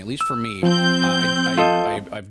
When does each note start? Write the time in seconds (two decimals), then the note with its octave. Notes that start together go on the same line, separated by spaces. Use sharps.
0.21 E6
0.63 F3 C4 G6
1.58 F4 A4 D#5